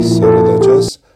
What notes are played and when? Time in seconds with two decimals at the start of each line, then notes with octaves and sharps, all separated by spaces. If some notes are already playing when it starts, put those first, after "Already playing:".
Already playing: A#2 F3 A#3 E4
0.22 A4
0.61 G4